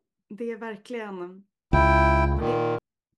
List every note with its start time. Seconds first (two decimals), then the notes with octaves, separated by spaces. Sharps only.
1.73 C#2 E4 G5
2.39 A#2 D#3